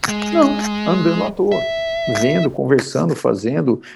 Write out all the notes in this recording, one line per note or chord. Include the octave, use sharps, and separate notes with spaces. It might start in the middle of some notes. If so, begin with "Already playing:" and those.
G#3
E5